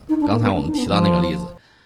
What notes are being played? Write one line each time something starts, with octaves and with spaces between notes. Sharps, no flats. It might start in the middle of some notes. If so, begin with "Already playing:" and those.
D#4
D4
A#3
B3
D4
D#4
D4
B3
F3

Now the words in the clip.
刚才我们提到那个例子，